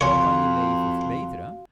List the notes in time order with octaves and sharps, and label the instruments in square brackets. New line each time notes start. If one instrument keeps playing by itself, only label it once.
[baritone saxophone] F2 [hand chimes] F#4 F5 [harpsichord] C#5 G#5 [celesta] C6